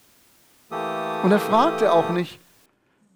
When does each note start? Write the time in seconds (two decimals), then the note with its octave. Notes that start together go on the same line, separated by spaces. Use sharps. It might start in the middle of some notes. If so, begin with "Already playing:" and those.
0.71 E3 A3 A#3 G4 A4 D#6